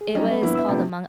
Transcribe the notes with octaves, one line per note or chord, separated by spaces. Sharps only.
G#4
F#3 G3 C#4 D#4 D#5
B3
G1 F3 A#3 E4
E5 E6
C3 F3 A3 D4 G5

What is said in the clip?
it was called Among